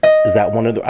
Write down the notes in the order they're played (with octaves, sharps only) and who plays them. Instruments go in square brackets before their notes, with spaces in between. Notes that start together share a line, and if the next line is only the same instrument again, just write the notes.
[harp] D#5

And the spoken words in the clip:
is that one of the?